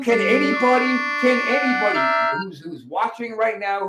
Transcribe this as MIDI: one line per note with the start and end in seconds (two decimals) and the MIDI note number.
0.11 0.53 55
0.11 2.35 62
0.11 0.53 67
0.11 0.53 69
0.55 1.51 85
1.51 1.94 78
1.94 2.31 76
1.94 2.41 82
1.94 2.41 89
1.94 2.41 91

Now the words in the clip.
Can anybody? Can anybody who's who's watching right now?